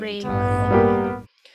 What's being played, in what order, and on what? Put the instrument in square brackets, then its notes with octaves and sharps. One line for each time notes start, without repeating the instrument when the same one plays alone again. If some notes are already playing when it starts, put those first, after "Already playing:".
[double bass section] A1 G2 [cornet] B3
[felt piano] G3 A#3 G4